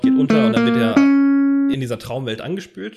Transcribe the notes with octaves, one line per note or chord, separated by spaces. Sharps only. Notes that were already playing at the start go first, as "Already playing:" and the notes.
C4
A3
A#3
C#4